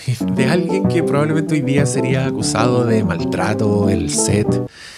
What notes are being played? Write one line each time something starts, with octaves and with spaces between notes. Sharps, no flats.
F#2
F#3 A3
E3
B3 D4 A4
B2
G3 C4 G4
A2
G3 D4
E3
B3 D4
B2
G3 C4 E4 A4
E2
C3 G3
D2
D3 F#3 C4
A2
F#3 A3 C4
E2
C3 F#3
E3
G3 C4 G4
F#2
D3 A3 E4 G4
D3
A3 E4 A4
C2
B2 G3 D4 G4